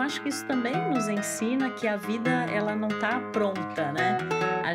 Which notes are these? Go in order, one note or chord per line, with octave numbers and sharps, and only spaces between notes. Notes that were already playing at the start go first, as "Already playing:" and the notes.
Already playing: G#3
A2
A2
G#3
E3 F#5
E3 E5
A2 D#5
G#2
G#3
G#3
G#2
E3
G#2
G#2
G#3
G#2
G#2
G#2
G#2
B2 F#4
E2
A4
F#3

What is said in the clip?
acho que isso também nos ensina que a vida ela não está pronta, né? A